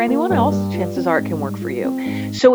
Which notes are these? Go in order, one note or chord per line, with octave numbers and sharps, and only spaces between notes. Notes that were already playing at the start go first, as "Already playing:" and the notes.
Already playing: F4
A#3
G2
G3
F4
C4
G#2
G3
F4
C4
G#2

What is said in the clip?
anyone else, chances are it can work for you. So